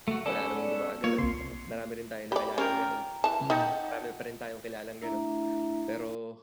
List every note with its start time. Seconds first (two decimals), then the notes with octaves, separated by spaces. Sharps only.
0.08 A3 F#4
0.26 B3 C#4 A4 D5
1.04 A#3 F4 C#5
1.19 C2 C3 C6
2.32 G4 D5 B5
2.58 C#4 F4 A#4 G5
3.24 E3 A5
3.50 D#4 F#5 G5 A5
5.02 A3 D4 E4 E5 A#5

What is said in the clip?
wala namang gumagalaw. Parang Marami rin tayo nakilalang ganun. Mm. Marami pa rin tayong kilalang ganun. Pero